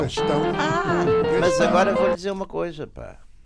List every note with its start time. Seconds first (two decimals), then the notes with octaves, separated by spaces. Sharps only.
0.17 F2 D#3 G3 A4
0.44 F4
0.53 G4
0.89 A2 F3 A3 F4
1.07 A4
1.24 A#4
1.42 C5
1.60 A2 G3 A#3 D#5
1.77 D#5
1.96 C5